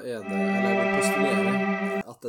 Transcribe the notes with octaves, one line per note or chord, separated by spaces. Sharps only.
G3 G4 E5